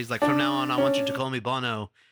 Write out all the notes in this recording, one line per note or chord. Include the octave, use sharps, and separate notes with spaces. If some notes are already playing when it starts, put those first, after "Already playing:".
D4
C#4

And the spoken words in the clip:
He's like, from now on, I want you to call me Bono.